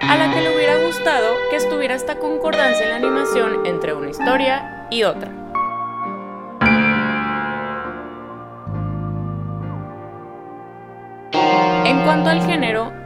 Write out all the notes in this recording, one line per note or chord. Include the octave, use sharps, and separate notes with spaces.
C#3
B4
D#5
G4 A4 A#4
C#4 A5 A6
C#6
D2 D7
G#1
D#3 F3 F#3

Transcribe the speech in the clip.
a la que le hubiera gustado que estuviera esta concordancia en la animación entre una historia y otra. En cuanto al género,